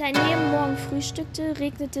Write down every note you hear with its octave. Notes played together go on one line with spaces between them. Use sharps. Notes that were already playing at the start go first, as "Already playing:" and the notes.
A#2 C#3 F#4 D#5 G#5 A5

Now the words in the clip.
er an jedem Morgen frühstückte, regnete